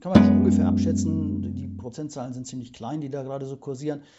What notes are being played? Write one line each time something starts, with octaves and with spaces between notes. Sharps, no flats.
F#2 G#3 B3